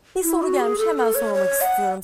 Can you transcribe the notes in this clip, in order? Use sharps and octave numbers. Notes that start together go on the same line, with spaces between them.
E4
F#4
G#4
A4
A4
C#5
C#5
F#5